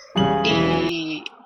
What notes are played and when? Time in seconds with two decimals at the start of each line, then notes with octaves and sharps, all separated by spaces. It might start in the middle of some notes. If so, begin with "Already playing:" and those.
0.16 E2 C#3 G3 G#4 G#5 F#7
0.48 E1 E3